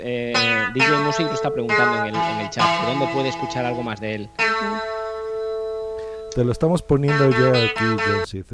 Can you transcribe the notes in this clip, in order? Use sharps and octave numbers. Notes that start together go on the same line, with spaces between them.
B3
A3
G#3
E3
E3
A3
A3
A3
B3
A3
A3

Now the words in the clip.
eh, DJ Music lo está preguntando en el, en el chat, que dónde puede escuchar algo más de él. Te lo estamos poniendo ya aquí, John Sith,